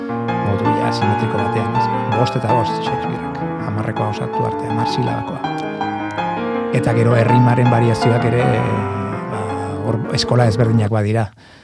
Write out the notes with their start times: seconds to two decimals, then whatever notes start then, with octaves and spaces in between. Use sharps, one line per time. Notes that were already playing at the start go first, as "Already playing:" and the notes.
Already playing: A#3 C#4
0.09 A#2
0.28 F3 G#5
0.46 A#3
0.65 D4 A5
0.83 A#2
1.02 F#3 G#5
1.20 A3
1.38 A#2 G#5
1.57 A#2
1.75 G3 A5
1.93 C4
2.12 C3 G#5
2.31 C3
2.49 E3 A5
2.68 A3
2.86 E2 G#5
3.04 E2
3.23 C#3
3.41 E3
3.59 A2
3.78 A2
3.96 F#3 G#5
4.15 A3
4.33 A3 A5
4.52 G2
4.70 D3 G#5
4.79 A5
4.86 F#3 G#5
5.07 C#4 G#5
5.26 C3
5.44 D#3 G5
5.62 G#3
5.81 G#2 G5
6.00 G#2
6.17 F3 G#5
6.37 A#3
6.54 C4
6.73 D3
6.92 F3
7.11 G#3
7.28 C#3 A5
7.47 C#3
7.65 F3 G#5
7.83 A3
8.02 B3 F5
8.20 E2
8.39 B2 F#5
8.58 G3
8.77 C3
8.94 C3
9.12 F3
9.32 A3
9.49 C#4 G#5
9.69 D3
9.86 F#3
10.04 A#3
10.23 A3
10.42 E2
10.61 C#3